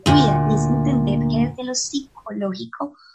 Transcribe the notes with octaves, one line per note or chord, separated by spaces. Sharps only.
D2 A#2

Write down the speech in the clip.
cuida y es entender que desde lo psicológico